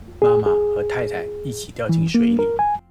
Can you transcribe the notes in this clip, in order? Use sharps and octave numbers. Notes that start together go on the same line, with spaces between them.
G#4
G#4
E3
A#3
A#4
G#5